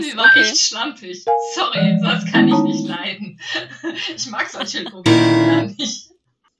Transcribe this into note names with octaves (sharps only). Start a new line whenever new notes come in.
G6
A#4 F5 G#5
E3 F3 G#3
D#3 G#3 A3 B3 C#4 E4
D#4 C#5 A5 A#5 D#6
D2 A#2 D#3 C#4 E4 C5